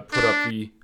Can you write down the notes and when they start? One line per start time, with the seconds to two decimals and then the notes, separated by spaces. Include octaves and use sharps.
0.13 D4